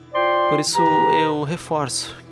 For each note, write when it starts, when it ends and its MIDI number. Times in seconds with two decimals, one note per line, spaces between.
0.14 0.58 65
0.14 0.58 72
0.14 0.58 74
0.14 0.58 79
0.14 0.58 84
0.75 1.31 67
0.75 1.31 71
0.75 1.31 82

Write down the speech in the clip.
Por isso eu reforço